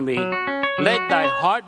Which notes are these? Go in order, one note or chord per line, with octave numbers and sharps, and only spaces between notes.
F#3
F#4
C#4
C#5
F#3
F#4
C#4
C#5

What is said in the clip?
me, Let thy heart